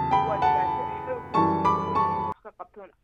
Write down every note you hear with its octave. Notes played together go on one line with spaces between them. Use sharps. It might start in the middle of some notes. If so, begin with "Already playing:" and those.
Already playing: E2 C#3 F#3 A5
G5 B5
F#5 A5
F#2 E3 G3 A5 C#6
B5 D6
A5 C#6